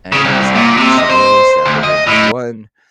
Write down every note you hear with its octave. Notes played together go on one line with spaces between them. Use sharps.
C#3
C2
A#2
C3
D#5
C5
D2
D#5
A2